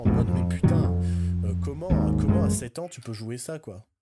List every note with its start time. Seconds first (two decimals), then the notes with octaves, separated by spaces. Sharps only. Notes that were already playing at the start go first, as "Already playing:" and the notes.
0.05 A#1 F2 G#2 B2
0.28 F2
0.63 F#2 A#2 D#3 F#3
0.84 F2
1.90 G#1 D#2 G#2
2.28 A1 F#2 G#3